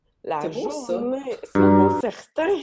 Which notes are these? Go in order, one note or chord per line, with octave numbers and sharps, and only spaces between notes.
G2 D4 F#4 A#5